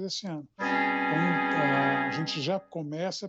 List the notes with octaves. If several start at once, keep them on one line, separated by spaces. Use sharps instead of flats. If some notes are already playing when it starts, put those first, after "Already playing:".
B2 G3 C4 C#4 G#4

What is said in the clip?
desse ano. Então, a, a gente já começa